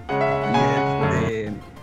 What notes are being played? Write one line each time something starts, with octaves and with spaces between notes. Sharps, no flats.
C#3 G#3 C#4 F#5
E5
E5
F#5
C#3 G#3 C#4 G#5
F#5
F#2 D3 A3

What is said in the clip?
Y este